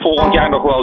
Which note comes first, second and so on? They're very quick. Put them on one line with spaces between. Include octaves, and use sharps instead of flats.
B3 G#3 G3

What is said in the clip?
volgend jaar nog wel